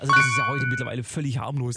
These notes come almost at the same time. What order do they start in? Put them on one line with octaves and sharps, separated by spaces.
C#6 F#6 D7 C#7